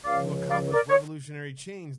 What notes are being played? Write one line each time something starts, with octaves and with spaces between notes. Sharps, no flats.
C#2 C#3 F3 C#4 D5 F5
D5 F5
A#4 D5
C#5